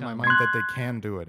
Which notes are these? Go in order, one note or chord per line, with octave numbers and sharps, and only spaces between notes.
C6 F#6 G#6